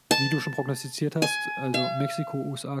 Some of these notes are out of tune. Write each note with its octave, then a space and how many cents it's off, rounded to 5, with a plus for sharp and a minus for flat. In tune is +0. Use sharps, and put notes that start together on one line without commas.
A5 -5
G#5 +20
F5 -45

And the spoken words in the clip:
wie du schon prognostiziert hast, also Mexiko, USA,